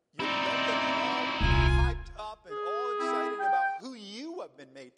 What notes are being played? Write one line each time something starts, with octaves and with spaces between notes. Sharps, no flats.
C4 D#4 E4 D5
D#1 C2 F4 G#5
G#4
C4 E4
G5